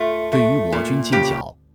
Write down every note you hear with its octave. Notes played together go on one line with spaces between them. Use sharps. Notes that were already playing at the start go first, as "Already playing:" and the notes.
Already playing: A3 F4
A3
A#2
C#3 G4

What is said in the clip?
对于我军进剿，